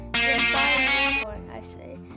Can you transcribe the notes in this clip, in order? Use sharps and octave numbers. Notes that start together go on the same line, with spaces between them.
A#3
A#3
A#3
C4
C4
C#4